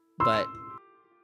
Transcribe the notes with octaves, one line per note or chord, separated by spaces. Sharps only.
C6 E6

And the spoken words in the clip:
but